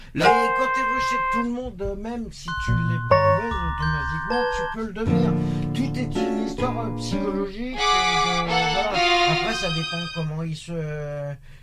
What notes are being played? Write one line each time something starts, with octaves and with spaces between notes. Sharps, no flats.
A#4 C5 F#5 G#5
C6 F#6
A#2
G2 C#5 A#5 C#6 A6 A#6
C#2 D6
C6 G6
B4 A5 G#6 G7
A2 D3 E3 F3 A#3
A3 C#4 D4 F4 F#4
A#2 D4 G#4 B4
G3 C#4 D4
G#4 F#5 D6 B6
A#3 A4 F#5
F4 F#4 F5 D#6 F6 A#6
D#6 G6